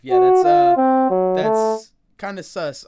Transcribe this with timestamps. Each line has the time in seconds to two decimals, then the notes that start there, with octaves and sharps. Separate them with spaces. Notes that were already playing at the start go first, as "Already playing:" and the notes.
0.11 F#4
0.44 F4
0.77 C4
1.10 F#3
1.43 A3